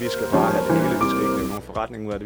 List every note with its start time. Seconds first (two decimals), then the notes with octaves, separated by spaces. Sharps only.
0.02 D#2 A#4 C5
0.33 G#2 F3 G3 C#4
0.69 G2 E3
1.01 C2 D6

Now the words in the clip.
Vi skal bare have det hele. Vi skal ikke lave nogen forretning ud af det.